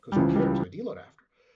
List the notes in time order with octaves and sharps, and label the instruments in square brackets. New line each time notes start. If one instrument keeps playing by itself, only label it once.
[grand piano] G3
[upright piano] C#2 C#3 E3 [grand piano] F3
[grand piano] G3